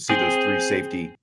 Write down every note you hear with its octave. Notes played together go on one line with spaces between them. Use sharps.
C4 G#4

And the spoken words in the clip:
see those three safety